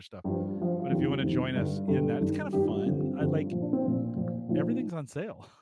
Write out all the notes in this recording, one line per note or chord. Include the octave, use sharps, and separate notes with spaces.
G2 F3 G4
G2 F3
F4
F2 D#3 G3 G4
F2 D#3 G3
G2 D3 G3
G2 D3 G3 A4
G2 D#3 G3
G2 D#3 G3 G4
F4
F4
G2 D3 F3 C4
G2 D3 F3
A#2 F3
D4
C4
A#2 F3
A#2 F3
A#2 F3 D#4